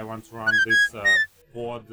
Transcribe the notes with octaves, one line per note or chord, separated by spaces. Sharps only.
F#6
G#6
G6
G#6
A#6
A6